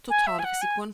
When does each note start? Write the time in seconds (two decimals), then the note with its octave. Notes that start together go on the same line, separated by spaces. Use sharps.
0.10 G#5
0.26 E5
0.39 G#5
0.44 F#5
0.61 G#5